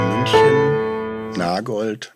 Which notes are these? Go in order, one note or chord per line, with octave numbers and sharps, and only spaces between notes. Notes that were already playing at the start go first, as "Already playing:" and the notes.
Already playing: A2 A3 B4
A4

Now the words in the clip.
München, Nagold,